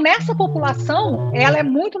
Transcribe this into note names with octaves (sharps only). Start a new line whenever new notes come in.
E3
D3
A#2
A#2
A2
A#2
B2
C#3
D3